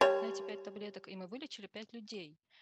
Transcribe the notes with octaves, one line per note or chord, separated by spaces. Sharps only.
G3 C#5